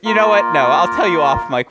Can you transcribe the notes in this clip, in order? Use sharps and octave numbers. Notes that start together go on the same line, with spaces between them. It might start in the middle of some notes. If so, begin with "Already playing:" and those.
A#3 F4 A#4